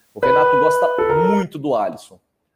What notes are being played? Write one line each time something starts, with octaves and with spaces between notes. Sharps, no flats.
B4
A4
A#4